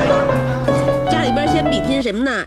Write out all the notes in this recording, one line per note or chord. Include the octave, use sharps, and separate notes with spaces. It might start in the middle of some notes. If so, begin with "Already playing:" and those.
Already playing: D2 C3 E3 D5
C#5
C2 B2 C5
F1 F2 D3 C#5
C#5
A#1 A#2 F#5
G5
D2 D3 F#5
E5
E3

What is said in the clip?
家里边先比拼什么呢？